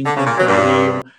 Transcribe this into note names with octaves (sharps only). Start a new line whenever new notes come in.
D3
C#3
A#2
F#3
G2